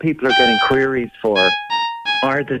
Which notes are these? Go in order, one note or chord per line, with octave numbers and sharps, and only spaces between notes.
G5
G#5
A#5
G#5